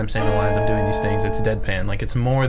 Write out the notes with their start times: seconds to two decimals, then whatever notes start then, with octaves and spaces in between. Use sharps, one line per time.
0.17 A3 A#3 D4 D#5 G#5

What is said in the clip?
I'm saying the lines I'm doing these things it's deadpan like it's more